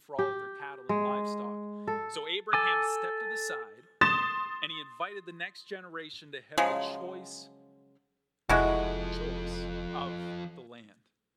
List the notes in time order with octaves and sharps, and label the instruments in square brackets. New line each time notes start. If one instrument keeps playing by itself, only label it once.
[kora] G4
G#3
A4
[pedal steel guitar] A4 G#5 D6
[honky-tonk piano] C6 D#6 A6 E7
[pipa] C#3 F3 F#3 G#3
[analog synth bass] F1 [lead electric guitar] F3 A4 [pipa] G#3 E4 F#4